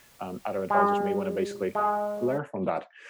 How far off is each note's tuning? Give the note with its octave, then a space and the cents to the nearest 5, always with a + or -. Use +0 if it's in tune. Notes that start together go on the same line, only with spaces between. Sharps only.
G#3 -45
G#3 +0